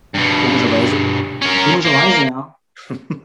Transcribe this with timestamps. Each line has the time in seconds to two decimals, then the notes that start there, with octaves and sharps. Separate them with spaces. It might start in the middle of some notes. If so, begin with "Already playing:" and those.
0.15 G2 B2
1.42 C#4 A#4
1.85 A#3